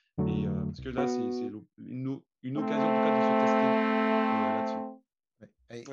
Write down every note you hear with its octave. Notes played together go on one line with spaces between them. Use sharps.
F2 D3 F#3 A3
C2
B3 F#4
A3 C4